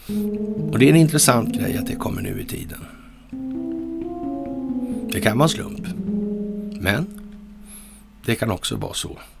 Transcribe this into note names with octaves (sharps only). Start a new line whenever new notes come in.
G#3
A3
A3
D#3
F3
A#3
B3
C4
C4
E4
E4
F4
C#4
C4
B3
A3
G#3
F3
F#3
G3
G#3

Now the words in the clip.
Och det är en intressant grej att det kommer nu i tiden. Det kan vara en slump. Men det kan också vara så